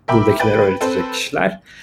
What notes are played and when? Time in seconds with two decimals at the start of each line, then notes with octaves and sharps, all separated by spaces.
0.08 A#4 E5 G5 B5 D6
0.40 B4 G5 A6
0.81 C4 A4 B4 C5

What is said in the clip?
buradakileri öğretecek kişiler.